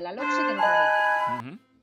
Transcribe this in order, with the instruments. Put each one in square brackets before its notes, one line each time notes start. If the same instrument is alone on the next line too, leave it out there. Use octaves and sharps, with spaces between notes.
[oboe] D4 [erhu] C5
[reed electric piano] D#5 A5 [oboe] G#5 [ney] B5 [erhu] F#6